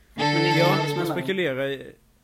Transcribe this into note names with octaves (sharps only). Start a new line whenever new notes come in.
D3 A4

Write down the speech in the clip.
Men inte Ja, det man smällare. spekulerar i...